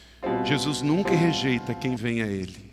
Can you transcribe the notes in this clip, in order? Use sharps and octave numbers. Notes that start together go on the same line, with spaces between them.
B2 G3 C4 F4
B2 G3 C4 F4